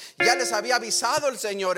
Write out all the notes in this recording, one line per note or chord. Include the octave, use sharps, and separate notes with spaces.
F4 C#5